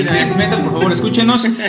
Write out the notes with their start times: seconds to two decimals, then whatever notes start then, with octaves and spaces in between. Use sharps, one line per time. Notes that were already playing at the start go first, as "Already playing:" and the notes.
0.10 E2 G4
0.30 F#4
0.40 E2
0.50 G4
0.69 B2
0.98 B2